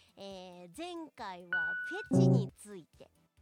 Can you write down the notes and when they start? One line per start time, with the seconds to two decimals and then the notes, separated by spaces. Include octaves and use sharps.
1.53 F#6
2.11 C3 F#3 C4